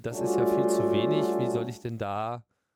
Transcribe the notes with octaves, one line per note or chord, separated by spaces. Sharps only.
G3 A3 C#4 D4 F4 F#4